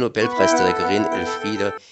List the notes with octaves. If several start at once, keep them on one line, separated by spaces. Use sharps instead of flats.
B3 C#6
B5
E4
G5
B3 F#5
A4
B3 F#5
E4
B3 G5
A4
A4
A4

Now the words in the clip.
Nobelpreisträgerin Elfriede